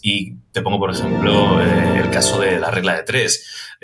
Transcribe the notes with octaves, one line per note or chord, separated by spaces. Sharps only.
C2 F#2 A#2 E3 D4 A#4 A5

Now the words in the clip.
Y te pongo, por ejemplo, eh, el caso de la regla de tres.